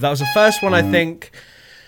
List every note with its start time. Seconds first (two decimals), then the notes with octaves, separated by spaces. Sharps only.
0.20 G#5
0.67 G2